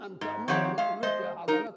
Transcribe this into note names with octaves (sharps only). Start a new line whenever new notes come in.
G#2
D#3 F3 C4 G4 C#5 F#5
G#3 F5
G#3 C5 D#5
D#4 A#4